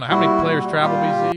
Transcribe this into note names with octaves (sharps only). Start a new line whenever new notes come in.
A#2 G3 E4 F#4
A#2 G3
A#2 G3 F4 G4